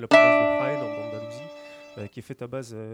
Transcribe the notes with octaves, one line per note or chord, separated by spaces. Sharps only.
D4 E5